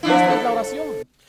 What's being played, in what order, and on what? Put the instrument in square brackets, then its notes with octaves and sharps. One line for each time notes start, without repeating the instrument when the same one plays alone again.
[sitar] F3 D4 E4
A4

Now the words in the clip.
Esto es la oración.